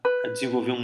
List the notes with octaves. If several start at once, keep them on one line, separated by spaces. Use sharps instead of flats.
B4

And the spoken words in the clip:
a, desenvolver um